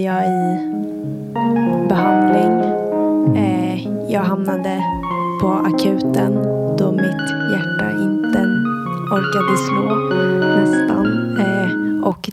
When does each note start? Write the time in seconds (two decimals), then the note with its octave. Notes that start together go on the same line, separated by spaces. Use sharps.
0.11 F3 F#5
0.41 D#4
0.73 G#3
1.04 C#3
1.36 A#3 A#5
1.56 G#5
1.67 F3
1.98 D#4 F#5
2.29 F3
2.60 G#3
2.92 D#4
3.23 C4
3.54 A#2
3.86 G#3
4.17 F3
4.48 C#4 G#5
4.79 F3 A#5
5.03 C#6
5.11 F3 C6
5.42 D#4
5.74 C4
6.04 C3
6.35 G#3
6.68 D#3
6.98 C#4 G#6
7.19 F#6
7.30 D#3
7.40 F#6
7.61 F3 F#6
7.92 D#4
8.23 A#3 F#6
8.44 F#6
8.55 C#3
8.65 D#6
8.86 F3 C#6
9.07 D#6
9.16 C#3 F#6
9.24 F6
9.32 D#6
9.41 C#6
9.48 C4 C6
9.69 C#6
9.79 C#3
9.90 D#6
10.11 F#3 F#6
10.42 D#4 F#6
10.73 C4 G#6
11.04 A#2 F6
11.36 G#3 F#6
11.67 D#4